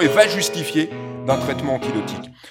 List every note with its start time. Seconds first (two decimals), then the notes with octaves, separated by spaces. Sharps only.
0.03 A2 A3 G4 G#4 A#4 B4 C#5
0.91 B2
1.29 B1 F2 C3 D#5 G#5
1.82 C#3 G#3 A#3 F#4 G#4